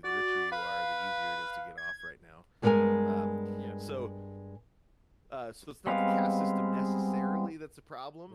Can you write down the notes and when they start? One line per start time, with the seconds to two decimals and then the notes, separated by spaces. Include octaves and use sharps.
0.04 F#4 D5
0.52 B4 F5
1.78 G#6
2.62 G2 G#3 A3 B3 A#4 G#5
5.87 G3 G#3 B3 C4 F5